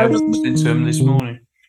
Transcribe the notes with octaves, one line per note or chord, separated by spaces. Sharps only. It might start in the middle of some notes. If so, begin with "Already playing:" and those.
D#4
D#3
C3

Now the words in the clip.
I was listening to them this morning.